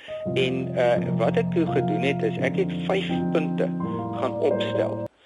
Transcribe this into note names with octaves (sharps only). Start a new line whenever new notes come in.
D#5
F2 C3 G3 C4 F4
F2 C3 F3 A#3
F2 C3 F3 A#3 F5
F2 D3 F3 C4 D#4
F2 D3 F3 C4 D#4 G5
A2 G3 A#3 C6
F5
D5
D5
A2 G3 A#3 C5
C5
D5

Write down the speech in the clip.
En uh wat ek toe gedoen het is ek het 5 punte gaan opstel